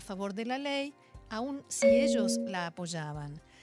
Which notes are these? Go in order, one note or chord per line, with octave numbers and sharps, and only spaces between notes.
A#3 C#5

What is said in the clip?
favor de la ley, aun si ellos la apoyaban